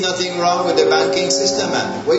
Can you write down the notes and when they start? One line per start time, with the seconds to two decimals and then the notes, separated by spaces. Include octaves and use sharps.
0.18 D3 G5
0.59 C#3 F#3 G4
0.85 C#5
1.12 C#5 G5
1.54 A#2 C5 E5 A5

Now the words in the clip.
nothing wrong with the banking system, man. What